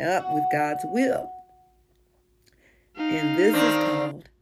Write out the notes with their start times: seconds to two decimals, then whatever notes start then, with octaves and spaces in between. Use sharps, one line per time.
0.20 F#4
2.96 D#4 F5
3.53 D#3 C4 D4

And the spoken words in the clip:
up with God's will. And this is called